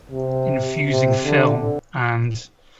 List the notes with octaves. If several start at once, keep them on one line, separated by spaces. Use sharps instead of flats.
C3
C3
D3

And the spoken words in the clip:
infusing film and